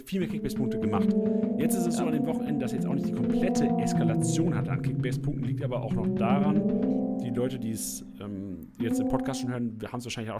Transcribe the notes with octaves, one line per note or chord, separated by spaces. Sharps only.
A3
G#3
A3
A3
G3
A3
G#3
A#3
B3
A#3
B3
A#3
C4
B3
A#3
A3
G#3
F3
G#3
A3
B3
A#3
B3
B3
A#3
F3
F3
E3
D#3
B2
C3
C#3
C3
C#3
C#3
D3
C#3
B2
C3
F#3
G3
G#3
G3
G#3
A3
B3
C4
B3
C4